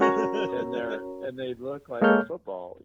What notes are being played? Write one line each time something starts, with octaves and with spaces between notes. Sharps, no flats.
C#4 F#4 A#4 C#5 A#5
G#3 A#3 A4 C#5 F6 G6